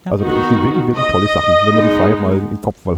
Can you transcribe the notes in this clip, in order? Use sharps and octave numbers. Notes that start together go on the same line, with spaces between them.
D#3 B3 D#4 F#4
D#5
G#3 B3 D#4